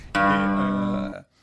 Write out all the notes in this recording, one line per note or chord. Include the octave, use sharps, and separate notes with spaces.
G2